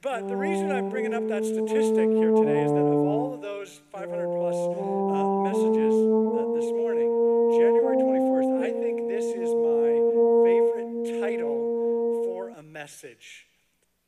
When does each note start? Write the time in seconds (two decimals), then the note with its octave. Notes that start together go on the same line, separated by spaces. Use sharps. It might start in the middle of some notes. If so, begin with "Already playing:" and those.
0.14 G3
0.91 A3
1.68 A3
2.45 D3
3.98 F3
4.75 G3
5.51 A3
6.29 A#3
7.82 C4
8.58 A#3
9.35 A#3
10.13 A#3
10.88 A#3